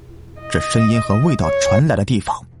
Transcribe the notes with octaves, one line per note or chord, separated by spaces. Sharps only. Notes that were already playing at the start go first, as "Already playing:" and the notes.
D#5
C#5